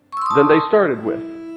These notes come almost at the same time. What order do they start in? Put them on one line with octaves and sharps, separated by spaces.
C#6 E6 C6 D#6 A5